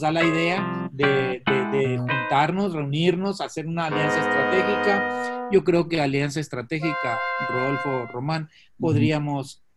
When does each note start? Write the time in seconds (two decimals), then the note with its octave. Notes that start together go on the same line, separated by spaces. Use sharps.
0.21 G#4 C5 C#5 E5
0.57 C2 C3 F3
1.03 B1 B3 C#4 G4 D5
1.47 G#3 E4 G4 A4 F#5
1.84 B2
2.09 D#4 B4 C5
3.91 G#2 B3 A#4 D#5
6.82 C5 F5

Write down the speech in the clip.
da la idea de, juntarnos, reunirnos, hacer una alianza estratégica. Yo creo que alianza estratégica, Rodolfo Román, podríamos